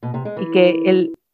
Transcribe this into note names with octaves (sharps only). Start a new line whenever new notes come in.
B2
C3
G#3
E3